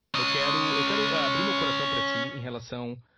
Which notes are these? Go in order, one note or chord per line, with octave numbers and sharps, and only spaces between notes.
C#4 D#5